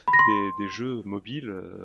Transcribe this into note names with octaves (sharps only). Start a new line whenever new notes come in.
B5
A#6
C6
B5
C6